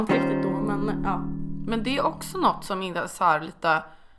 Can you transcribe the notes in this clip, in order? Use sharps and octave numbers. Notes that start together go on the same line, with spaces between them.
D#3 G3 C#4 F4 C5